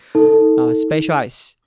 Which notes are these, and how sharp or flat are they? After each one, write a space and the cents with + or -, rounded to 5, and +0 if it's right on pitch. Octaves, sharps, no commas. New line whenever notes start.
D#4 +30 A4 +20